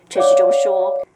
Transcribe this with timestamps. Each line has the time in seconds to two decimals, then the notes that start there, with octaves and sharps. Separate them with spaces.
0.16 C#5 D5 F5 F#5 D6